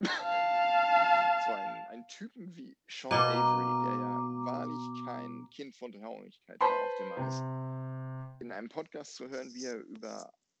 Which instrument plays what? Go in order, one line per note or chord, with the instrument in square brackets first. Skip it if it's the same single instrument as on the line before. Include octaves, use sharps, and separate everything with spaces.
[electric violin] F5 A5
[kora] B2 A#3 [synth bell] A#5 D6
[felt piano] B4 C5 A5 B5 C6
C3